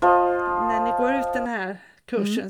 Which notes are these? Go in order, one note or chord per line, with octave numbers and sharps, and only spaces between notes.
F3 D#5